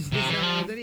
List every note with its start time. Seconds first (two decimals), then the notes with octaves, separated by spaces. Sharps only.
0.12 C3
0.28 E3
0.42 F3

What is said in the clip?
César et Rosalie,